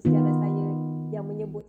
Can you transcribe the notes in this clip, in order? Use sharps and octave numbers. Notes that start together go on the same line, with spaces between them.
D#3 B3 F4